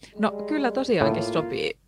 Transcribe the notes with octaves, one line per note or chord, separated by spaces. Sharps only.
G3 G#3
A2 A#3 F4